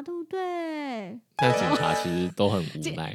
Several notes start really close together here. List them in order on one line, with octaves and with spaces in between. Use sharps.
G#5 B4 A4 D#5 D5